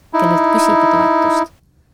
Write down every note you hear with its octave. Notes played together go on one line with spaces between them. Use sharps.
D#4 E4